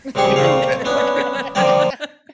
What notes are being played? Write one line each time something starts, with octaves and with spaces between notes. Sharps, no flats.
C#2 A#2 C4 G4 G#4 C#6
A#2 A3 C4 F5
B3 C#4 D4
D3 F3 A#3 A#4 D5 G5